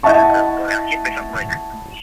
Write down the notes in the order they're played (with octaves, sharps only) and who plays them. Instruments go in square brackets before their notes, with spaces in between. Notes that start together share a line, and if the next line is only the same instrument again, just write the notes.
[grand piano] E4 D#5 E5 F#5 A5 C#6